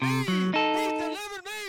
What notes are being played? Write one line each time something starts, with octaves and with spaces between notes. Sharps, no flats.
C3
F#3
D#4 A4